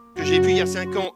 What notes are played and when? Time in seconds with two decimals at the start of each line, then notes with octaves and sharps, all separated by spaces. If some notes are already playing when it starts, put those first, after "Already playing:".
0.16 F#2 C#3 F#3 F#4
0.60 F#4